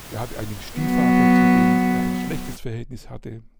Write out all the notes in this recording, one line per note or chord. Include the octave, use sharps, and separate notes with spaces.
F#3 B3